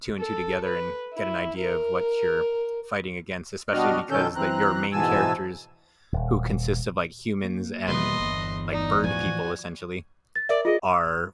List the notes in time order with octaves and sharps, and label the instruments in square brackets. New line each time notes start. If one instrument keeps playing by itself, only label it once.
[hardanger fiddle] A4
B4
E4
A#4
[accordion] B2 G3 D4 F#4 D#5 F6
B2 D#3 C#4 A4 G6
E3 C4 A#5 F#6
G#2 B2 E3 G#5 A5 E6
[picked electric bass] D#1
[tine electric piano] A#3
[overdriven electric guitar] E2 B4 [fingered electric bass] B2 D#3 G3 [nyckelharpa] D#5 C6
[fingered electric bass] G1
[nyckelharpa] D#4 [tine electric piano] D5
[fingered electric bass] A2 E3 F3 [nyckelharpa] F#4 G#5
[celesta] A6
[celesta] A#4 E5 [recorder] D5
[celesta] F4 G#4 [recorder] D#5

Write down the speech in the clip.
two and two together and get an idea of what you're fighting against, especially because the your main characters, who consist of like humans and like bird people essentially, are